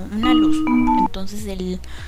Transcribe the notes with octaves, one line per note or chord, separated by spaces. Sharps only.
D#4
B3
A5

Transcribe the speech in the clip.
una luz. Entonces él,